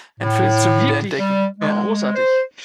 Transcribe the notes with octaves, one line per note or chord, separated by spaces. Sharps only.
A2
G3
G#3
C5